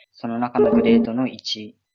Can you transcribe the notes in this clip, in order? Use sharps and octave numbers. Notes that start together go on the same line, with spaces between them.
G#4
D5
A#3